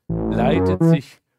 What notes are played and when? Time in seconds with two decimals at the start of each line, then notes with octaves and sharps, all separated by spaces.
0.09 A1
0.55 F#2
0.80 E3